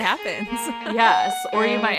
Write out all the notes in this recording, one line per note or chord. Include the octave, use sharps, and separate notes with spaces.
G#4
A#3
F#5
G#3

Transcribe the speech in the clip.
happens. yes. Or you might